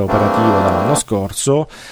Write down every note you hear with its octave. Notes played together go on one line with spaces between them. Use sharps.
E3 G3 A3 A#3 C4 D4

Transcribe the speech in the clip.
operativo dall'anno scorso,